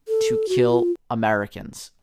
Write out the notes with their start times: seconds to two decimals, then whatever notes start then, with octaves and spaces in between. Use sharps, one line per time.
0.08 A4
0.49 F#4
0.70 F4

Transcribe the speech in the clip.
to kill Americans.